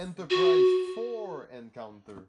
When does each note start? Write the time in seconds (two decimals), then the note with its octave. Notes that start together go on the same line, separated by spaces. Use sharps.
0.30 F#4